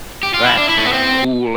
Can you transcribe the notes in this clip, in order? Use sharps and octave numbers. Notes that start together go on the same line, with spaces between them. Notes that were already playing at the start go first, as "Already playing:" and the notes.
G4
F4
E4
D4
E4
A3
B3
C4